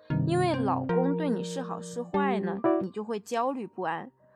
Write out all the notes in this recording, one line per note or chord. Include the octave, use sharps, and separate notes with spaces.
G2 C3 D#3
C4
F3 A#4
G3 G4
E4 F#4 D5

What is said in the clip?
因为老公对你是好是坏呢，你就会焦虑不安。